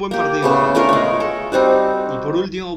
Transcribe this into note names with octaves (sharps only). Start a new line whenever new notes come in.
A#3 G4
C#3 A3 B3
A3 D4 F4 A#4
G#3 C#5
A4
G3 C4 D#4 F#4